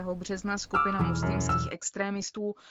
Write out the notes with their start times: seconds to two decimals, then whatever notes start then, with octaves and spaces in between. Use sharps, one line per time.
0.74 D6 E6 F6
0.99 B1 E2 E3
1.22 F#2
1.49 E6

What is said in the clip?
března skupina muslimských extrémistů